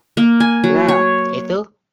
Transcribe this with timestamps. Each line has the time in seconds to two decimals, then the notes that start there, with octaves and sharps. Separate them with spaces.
0.17 A#3
0.40 G#5
0.64 F#3
0.88 C#5